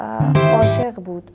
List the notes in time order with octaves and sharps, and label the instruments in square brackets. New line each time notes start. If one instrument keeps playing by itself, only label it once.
[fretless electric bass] D3 C4
[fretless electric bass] D#3 [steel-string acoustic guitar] E4 G4 C5
[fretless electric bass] G#2 [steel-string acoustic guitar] G3